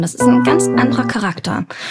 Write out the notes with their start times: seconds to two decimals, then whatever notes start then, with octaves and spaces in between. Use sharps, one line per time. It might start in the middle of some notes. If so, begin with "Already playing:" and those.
0.20 B2 B4
0.47 B3 G4
0.74 A#2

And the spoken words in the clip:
Das ist ein ganz anderer Charakter.